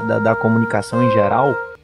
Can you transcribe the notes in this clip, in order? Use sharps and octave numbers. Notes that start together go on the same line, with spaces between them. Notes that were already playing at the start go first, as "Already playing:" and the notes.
Already playing: A#4
C5
A#4